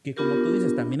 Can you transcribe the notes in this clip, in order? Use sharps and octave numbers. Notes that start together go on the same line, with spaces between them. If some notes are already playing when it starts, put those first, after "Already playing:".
B3 D4 F4 G4 A#4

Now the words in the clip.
Que como tú dices, también